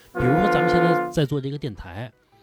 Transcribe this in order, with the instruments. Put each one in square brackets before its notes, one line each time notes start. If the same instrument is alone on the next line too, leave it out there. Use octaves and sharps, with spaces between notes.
[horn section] D3 F3 B3 F4